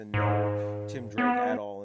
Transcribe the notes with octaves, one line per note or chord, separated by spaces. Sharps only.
G#2
B3